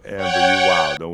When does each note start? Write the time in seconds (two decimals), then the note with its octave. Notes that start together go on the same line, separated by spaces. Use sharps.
0.16 C#5 F#5 G5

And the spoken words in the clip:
Amber, you wow. Don't